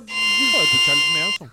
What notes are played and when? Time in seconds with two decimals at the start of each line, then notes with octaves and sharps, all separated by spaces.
0.11 C6 F7